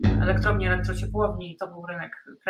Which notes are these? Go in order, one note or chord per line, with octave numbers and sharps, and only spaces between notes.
G#1 E2 G2